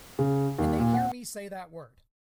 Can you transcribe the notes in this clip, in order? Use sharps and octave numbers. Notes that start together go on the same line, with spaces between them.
C#3
D#2
A#2
F#5